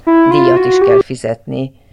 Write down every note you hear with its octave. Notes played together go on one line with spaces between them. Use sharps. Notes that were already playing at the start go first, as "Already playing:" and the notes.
E4
F4
F#4
G4